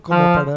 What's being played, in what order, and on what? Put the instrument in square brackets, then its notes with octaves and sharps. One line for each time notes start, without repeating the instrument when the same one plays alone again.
[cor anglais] F3